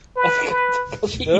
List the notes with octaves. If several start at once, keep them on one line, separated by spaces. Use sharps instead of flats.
B4
B4